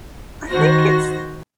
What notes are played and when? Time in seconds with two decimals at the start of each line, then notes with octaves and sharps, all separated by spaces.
0.49 D#3 F#4 C5 A#6